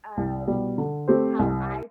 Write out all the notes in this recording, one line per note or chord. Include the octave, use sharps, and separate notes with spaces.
C2
B2 G3
D3
A3 C4 G4 C5
C2